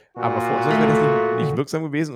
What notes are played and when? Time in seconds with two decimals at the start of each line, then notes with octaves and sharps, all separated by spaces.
0.16 A#2 F#4
0.71 A3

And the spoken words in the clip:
Aber vor, sonst wäre das nicht, nicht mhm. wirksam gewesen.